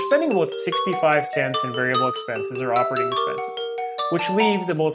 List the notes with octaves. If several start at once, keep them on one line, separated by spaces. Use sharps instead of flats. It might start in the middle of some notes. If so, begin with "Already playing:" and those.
Already playing: G4 C6
C#5
G4
A#4
B4 C#6
F#5
F#5
D#5
A4 D6
A4
A4 D#6
A4
G4
G4
E5 E6
G4 E6
C#6
A#4 D6
F#5
A#4
F#5
D5 D6
D5 A5
F#5 A#5